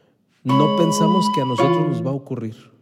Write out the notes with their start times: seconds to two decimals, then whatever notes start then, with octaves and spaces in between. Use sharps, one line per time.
0.49 G#3 C#5 B5
1.58 E3 F4 C#5